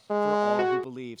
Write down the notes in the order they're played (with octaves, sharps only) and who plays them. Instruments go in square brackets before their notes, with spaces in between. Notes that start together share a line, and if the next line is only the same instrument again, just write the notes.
[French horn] G#3
[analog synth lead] F#4